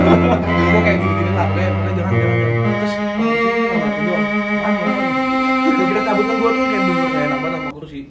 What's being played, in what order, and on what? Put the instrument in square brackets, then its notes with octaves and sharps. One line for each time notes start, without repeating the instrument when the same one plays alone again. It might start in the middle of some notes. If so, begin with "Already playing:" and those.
Already playing: [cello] F2
F2
G2
A#2
G#3
A#3
G#3
C4
C4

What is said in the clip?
gue gue kayak gini gini lah pokoknya pokoknya jangan jangan jangan. Terus Pak Kursi itu cuma ngeliatin doang apa nih apa nih? Gitu. Gue kira cabut kan gue tuh kayak bener-bener gak enak banget sama Pak Kursi.